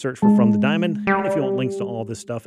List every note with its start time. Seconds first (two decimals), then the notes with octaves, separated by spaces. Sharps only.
0.22 G#3 A5
1.07 G3